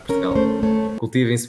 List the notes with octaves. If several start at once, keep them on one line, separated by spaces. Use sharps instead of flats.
C#4 A#4
C#5
A3 C5
A3 C#5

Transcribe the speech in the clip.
Portugal. Cultivem-se,